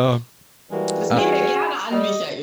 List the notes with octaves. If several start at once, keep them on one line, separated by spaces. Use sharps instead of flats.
E3 G3 G#3 A#3 F#4
C#4 F#4 G#4
G3 D#5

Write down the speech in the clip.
äh, das ah. nehmen wir gerne an, Michael.